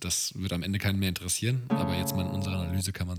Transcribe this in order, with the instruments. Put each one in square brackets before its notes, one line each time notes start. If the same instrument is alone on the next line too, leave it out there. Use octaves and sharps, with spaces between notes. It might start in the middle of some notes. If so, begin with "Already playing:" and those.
[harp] C#3 A3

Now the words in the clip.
Das wird am Ende keinen mehr interessieren, aber jetzt mal in unserer Analyse kann man